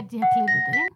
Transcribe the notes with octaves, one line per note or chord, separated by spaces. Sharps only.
F#5
A#6
B6